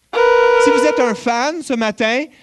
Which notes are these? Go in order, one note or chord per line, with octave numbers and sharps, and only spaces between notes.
A#4 B4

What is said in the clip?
Si vous êtes un fan ce matin